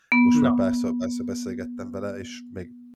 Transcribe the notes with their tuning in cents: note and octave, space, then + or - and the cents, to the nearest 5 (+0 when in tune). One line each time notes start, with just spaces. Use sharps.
B3 -25